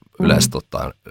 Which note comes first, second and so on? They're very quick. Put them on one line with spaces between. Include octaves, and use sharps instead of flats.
F#3 G#3 B2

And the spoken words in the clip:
yleensä tota,